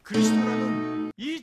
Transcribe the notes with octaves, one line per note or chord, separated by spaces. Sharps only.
B2 A3 D#4